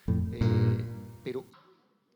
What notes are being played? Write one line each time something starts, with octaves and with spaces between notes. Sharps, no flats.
F2 A2
G2 A#2